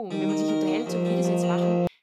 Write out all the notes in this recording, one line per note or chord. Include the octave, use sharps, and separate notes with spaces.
D#3 G3
D#4
A#4
A#3
D#2 F3
G3
D#2
D#3
D#2